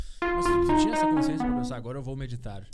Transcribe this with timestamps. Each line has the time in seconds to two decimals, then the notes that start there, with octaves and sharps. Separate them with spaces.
0.22 F4
0.46 F4
0.69 D#4
0.93 D#4
1.17 C#4
1.40 B3